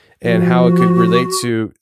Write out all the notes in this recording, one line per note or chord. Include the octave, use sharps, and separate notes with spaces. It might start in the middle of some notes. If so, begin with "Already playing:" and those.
F3 F#4